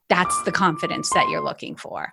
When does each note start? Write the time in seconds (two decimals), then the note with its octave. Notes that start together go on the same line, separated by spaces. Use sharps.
0.25 D6
1.12 C6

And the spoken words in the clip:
That's the confidence that you're looking for.